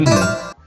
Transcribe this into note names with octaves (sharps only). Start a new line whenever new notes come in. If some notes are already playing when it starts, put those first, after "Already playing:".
E4
D4
C5
F5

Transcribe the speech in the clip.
Uhum.